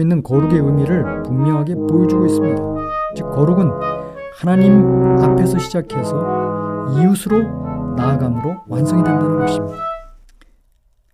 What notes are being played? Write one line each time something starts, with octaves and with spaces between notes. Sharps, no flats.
E2 D#3 G#3 D#4
C#4
D#4
G#2 D#3 G#3
C5
C#5
D#5
C#2 C#3 E3 G#3
D#5
C#5
C2 C3 F#3 C#5
D#4
A4
G#2 E3 G#3 A4
F#4
F#4
E2 C#3 G#3 G#4
A4
G#4
A4
G#2 E3 G#3
F#5
F#5
E5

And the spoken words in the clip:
있는 거룩의 의미를 분명하게 보여주고 있습니다. 즉 거룩은 하나님 앞에서 시작해서 이웃으로 나아감으로 완성이 된다는 것입니다.